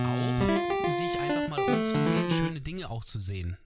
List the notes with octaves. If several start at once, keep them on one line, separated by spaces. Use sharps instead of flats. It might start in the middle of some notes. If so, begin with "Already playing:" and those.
Already playing: B2
G3
E4
F4
G4
F4
D4
G4
B3
A3
D3
E3
F3
E3